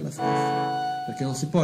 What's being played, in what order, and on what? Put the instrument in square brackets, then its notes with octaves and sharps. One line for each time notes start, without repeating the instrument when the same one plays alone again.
[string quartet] C#3 E3 A3 F#5